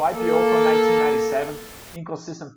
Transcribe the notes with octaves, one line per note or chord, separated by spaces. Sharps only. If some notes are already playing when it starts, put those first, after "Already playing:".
A#3 A4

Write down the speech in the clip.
IPO from 1997, inconsistent